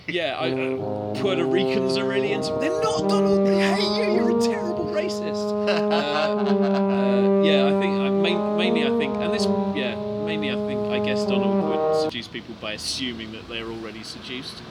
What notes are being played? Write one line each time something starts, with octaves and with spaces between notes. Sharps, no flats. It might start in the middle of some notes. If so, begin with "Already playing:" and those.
C3
G#2
C3
D#3
G3
G#3
A#3
G#3
G#3
G3
G#3
A#3
G#3
G3
G#3
G3
D#3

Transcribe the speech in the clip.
Yeah, I, uh, Puerto Ricans are really into. They're not Donald. They hate you. You're a terrible racist. Uh, uh, yeah, I think I, main, mainly I think, and this, yeah, mainly I think I guess Donald would seduce people by assuming that they're already seduced.